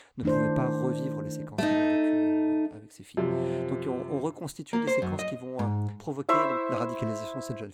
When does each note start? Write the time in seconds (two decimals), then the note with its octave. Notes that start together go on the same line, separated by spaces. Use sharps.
0.23 D#3 A3 D4 E4 C5
1.58 A3 D#4
3.17 F#2 C3 F3
4.73 A#3
4.87 C5
5.02 F#2
5.19 D#5
5.59 G#2
6.29 E4 C5 E5 C#6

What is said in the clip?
ne pouvait pas revivre les séquences qu'elle a vécues avec ses filles. Donc on, on, reconstitue des séquences qui vont provoquer donc la radicalisation de cette jeune